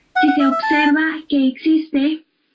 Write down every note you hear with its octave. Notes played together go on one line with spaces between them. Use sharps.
F#5
F#5
E5
E5
A5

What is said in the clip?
si se observa que existe